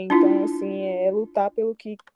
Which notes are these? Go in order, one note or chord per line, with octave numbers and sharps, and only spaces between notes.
D4 E4 F4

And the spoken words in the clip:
Então, assim, é lutar pelo que,